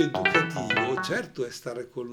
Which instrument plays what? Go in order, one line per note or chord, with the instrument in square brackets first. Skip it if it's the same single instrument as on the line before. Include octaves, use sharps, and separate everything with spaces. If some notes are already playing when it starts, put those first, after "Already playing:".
Already playing: [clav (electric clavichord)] F#4
F#2
G4
E3 A4
F#2
B4
A2 A4
F#3